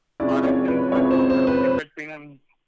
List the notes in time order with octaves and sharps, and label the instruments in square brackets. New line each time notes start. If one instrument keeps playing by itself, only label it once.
[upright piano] C3 F3 G#3 C#4 E4 [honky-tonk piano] D5
[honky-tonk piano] C#5
B4
[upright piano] C3 F3 G#3 C#4 E4 [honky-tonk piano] C#5
[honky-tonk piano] C5
C5
B4